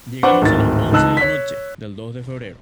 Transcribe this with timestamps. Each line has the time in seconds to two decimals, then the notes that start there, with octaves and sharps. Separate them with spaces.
0.23 D4 B4 C5 F#5 C#6 D6
0.41 D1 G#1 D#3 A6
0.92 C#2 D#4 A5 E6 F#6
1.17 C#5 B6